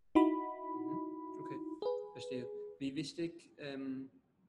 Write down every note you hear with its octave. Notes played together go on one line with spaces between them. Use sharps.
D#4 E4 F#4 B5
G#4 B4